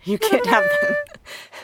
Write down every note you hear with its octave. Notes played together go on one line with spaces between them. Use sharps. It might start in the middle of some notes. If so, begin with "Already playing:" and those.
A4
G4
B4
A#4
D5